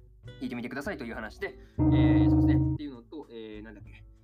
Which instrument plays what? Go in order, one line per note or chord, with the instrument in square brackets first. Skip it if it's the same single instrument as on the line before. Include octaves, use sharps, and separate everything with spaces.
[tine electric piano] D#2 C3 D4 D#4